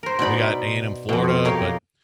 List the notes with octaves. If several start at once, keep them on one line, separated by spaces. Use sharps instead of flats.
A#4 C5
B2 D#4 D5 B5
F2 B2
G4 A#4 C#5 D#5 F5